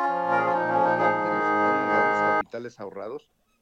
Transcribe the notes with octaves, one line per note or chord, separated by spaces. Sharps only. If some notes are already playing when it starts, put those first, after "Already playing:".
Already playing: C#4 F4
F3
A#2
A#4
F3 G#4
F4
A#2 D#4
F3 C#4
A#2 D#4
F3 D#4 G#4
G#2
D#3
G#2
D#3
G#2
D#3
G#2
D#3